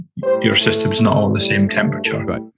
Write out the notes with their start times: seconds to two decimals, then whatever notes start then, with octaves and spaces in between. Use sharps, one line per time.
0.23 A2 G3 C5
0.59 A2 A3 A4
0.95 C3 A3
1.30 A2
1.36 G3
1.67 G2 F3 A3
2.02 A2 G3 A4